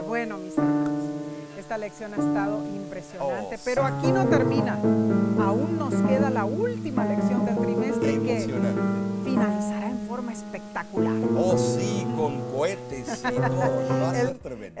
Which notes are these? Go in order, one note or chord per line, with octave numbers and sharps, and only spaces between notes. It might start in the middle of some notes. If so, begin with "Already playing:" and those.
Already playing: D#3 D#4
D3 D4
D3 D4
C#3 C#4
C3 C4
A#3
A2 A3
G#3
A2 A3
G3
A2 A3
G3
G#3
A2 A3
G#3
G3
G#3
A#2 A#3
A3
A#3
A2 A3
G3
G3
G3
G#3
A2 A3
A#2 A#3
B2 B3
B3
C3 C4
C3 C4
C3 C4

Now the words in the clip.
Sí. Bueno, mis hermanos, esta lección ha estado impresionante, Oh, pero sí. aquí no termina. Aún nos queda la última lección del trimestre Emocionante. que finalizará en forma espectacular. Oh, sí, con cohetes y todo. Va a ser El, tremendo.